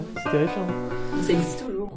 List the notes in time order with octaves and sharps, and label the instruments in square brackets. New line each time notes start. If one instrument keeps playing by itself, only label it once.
[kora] F5
D4 C5 D#5
B3
B2
B2
D4
B3